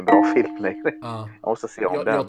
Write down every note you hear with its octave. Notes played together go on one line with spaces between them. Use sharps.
D#4 F5